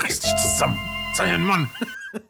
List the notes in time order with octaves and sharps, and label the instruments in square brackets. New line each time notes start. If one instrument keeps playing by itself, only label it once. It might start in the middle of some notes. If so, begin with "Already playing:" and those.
[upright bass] F1 G#3 [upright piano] E5 F5 [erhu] C6 [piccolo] F7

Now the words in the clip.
Reiß dich zusammen. Sei ein Mann.